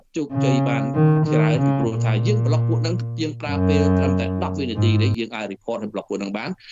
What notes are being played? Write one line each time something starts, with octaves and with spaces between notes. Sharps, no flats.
C#3
D#3
D#3
C#3
A#2
F#2
G#2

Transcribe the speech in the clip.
ជោគជ័យបាន ច្រើនពីព្រោះថាយើងប្លុកពួកហ្នឹងយើងប្រើពេលត្រឹមតែ10វិនាទីទេយើងអាច report ហើយប្លុកពួកហ្នឹងបាន